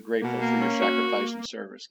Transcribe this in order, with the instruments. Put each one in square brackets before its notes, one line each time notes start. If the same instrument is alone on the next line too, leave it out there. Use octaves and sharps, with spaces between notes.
[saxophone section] B2 [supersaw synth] A#3
[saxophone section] A#3
C#4
F#4